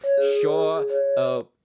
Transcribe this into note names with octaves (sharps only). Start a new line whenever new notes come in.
C#5
G#4
C#5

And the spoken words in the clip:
що е,